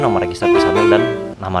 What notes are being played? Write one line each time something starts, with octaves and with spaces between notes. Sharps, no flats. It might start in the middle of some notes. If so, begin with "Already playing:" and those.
Already playing: F4 A4
F4
E4 G4
F4 A4
A2 G3 E4 G4